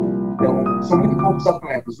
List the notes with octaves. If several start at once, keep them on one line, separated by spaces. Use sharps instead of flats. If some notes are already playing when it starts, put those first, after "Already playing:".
Already playing: C2 A#2 F3
C2 A#2 F3 D6
D#6
D2 C3 F3 D6
D6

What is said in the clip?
Então, são muito poucos atletas.